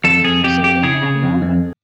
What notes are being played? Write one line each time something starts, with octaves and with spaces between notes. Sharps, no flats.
F2 A4
F2 G#4
F2 G4
F2 G4
C#3 G#4
C#3
F2
F2